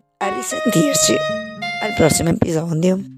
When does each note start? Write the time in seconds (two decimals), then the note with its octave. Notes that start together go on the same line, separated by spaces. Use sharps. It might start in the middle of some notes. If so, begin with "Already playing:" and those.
0.21 F#4
0.51 D#5
1.62 F5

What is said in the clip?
a risentirci al prossimo episodio.